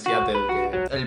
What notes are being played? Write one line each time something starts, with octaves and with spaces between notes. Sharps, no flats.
F#4
B4
F#4
F#3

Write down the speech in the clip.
Seattle, que, El-